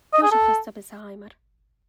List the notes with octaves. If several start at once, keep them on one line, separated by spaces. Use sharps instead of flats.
D#5
G#4
A4